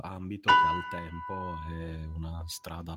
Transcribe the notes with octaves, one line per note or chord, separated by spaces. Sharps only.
B5 F#6 F7